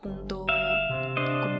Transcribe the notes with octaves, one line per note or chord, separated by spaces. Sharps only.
G1
E5 F5
C3
D4 C5 D#5